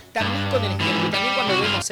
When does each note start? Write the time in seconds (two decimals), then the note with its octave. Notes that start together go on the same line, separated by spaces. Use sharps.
0.21 G2
0.80 G#2 E3
1.14 G3
1.47 C2 F#4
1.64 G2 F4